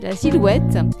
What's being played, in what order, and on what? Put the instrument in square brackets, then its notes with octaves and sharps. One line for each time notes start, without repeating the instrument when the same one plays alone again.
[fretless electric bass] A#1 A#2 C#4